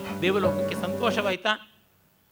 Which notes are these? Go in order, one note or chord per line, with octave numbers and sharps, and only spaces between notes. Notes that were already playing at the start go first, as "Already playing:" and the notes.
Already playing: G3 C#4
G2
D#3
G2 C#5
G3
G2
G3
B3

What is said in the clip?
ದೇವಲೋಕಕ್ಕೆ ಸಂತೋಷವಾಯಿತಾ?